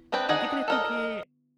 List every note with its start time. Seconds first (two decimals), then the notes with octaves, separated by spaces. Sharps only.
0.12 B3 C4 D4 B4 G5
0.29 D4 D#4 G#4 D#5 F#5
0.68 A4 A#4 D#5